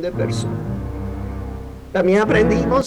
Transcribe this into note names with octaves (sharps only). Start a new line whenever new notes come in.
G#1 A#2
C2 G2
C2 C#3 E3 F3 A3 C#4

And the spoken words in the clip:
de personas. También aprendimos